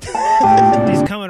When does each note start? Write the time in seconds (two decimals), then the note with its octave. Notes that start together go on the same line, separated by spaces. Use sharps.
0.15 A5
0.43 A2 G4
0.57 A#2
0.72 C3 D5
0.86 D3